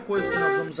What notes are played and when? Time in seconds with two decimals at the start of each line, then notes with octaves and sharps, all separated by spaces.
0.14 C2 G4
0.31 A#4
0.35 G4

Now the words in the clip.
coisa que nós vamos